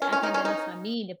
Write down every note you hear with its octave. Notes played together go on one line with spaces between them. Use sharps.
C#4
C#4
D#4
C#4
D#4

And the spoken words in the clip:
atendendo família,